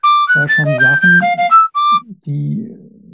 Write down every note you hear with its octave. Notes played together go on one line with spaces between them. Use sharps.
D6
F#6
A6
D#5
G6
G6
F5
F5
E6
D6